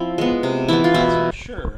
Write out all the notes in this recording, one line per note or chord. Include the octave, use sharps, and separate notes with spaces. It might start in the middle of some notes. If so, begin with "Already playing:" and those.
Already playing: F3 C4 E4
G#3 B3
C3
E3 B3 E4
F4
B2 E4